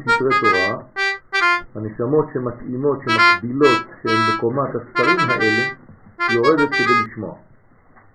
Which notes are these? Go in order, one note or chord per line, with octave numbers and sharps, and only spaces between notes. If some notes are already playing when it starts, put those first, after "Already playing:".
A#4
G#4
G#4
G4
G4
G4
F4
E4
F4
E4
E4
F4
E4
F4
E4
F4
G4
F4
G4
C#5
A#4
G4
G#4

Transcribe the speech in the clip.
סתרי תורה, הנשמות שמתאימות, שמקבילות, שהן בקומת הסתרים האלה, יורדת כדי לשמוע.